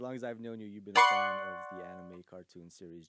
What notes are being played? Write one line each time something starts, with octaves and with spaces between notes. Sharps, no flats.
D5 F#5 C6 C#6